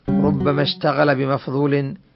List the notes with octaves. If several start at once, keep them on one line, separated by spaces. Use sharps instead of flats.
C#3 G3
F#2
F#3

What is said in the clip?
ربما اشتغل بمفضول